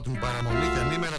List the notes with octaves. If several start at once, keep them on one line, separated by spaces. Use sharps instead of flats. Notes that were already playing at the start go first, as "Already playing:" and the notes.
G3 E4
C2 A3 F4 F#4 E5 F5